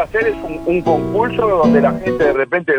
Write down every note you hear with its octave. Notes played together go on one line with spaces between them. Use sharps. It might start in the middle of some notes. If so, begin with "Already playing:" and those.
C#4 E4 E5
B2 F#3 E4 G4 A#4
E3 G3 A#3 B4 C5 E5
B3 F#4 B4
D#4 F#4 G4 A4 C5 D#5